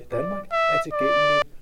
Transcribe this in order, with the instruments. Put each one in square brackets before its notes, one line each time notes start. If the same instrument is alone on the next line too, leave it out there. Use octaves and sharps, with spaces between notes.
[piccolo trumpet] D5
E5
D5